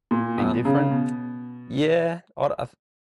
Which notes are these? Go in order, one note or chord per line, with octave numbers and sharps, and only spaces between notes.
A#2
B2
C#3
B2